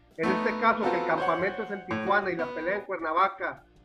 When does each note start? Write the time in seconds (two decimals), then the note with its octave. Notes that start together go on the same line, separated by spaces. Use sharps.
0.23 A3 B3 D#4
0.83 B3 C4 F4 F#4 A4 A#4
1.17 C5 C#5 F#5
1.91 A2
2.07 F#4
2.39 B3